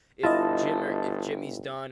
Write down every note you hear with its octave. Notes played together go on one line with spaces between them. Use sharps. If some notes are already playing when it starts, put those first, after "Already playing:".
G1 E4 F4 D#5 A5